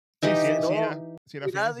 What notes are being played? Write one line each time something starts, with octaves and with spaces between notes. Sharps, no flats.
E3 D#4 G4 D#5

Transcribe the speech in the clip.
Sí, sí, si no- la- la si final, sí.